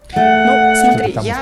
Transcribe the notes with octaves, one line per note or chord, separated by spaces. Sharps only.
A3 F#5